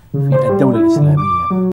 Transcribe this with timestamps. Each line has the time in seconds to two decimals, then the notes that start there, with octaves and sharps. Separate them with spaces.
0.14 C#3
0.32 C5
0.49 G3
0.73 E4
0.96 D3
1.17 D6
1.51 F#3